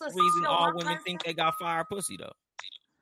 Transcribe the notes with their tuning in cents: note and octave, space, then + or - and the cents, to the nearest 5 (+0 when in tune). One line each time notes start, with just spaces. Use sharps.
D#6 -40
D#6 +30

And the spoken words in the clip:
the reason all women person? think they got fire pussy though.